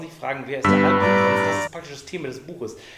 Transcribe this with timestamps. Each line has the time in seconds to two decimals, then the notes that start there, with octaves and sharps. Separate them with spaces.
0.64 G2 D3 G3 B3 B4 E6 B6
1.01 A2 G3 D5 A#5 D6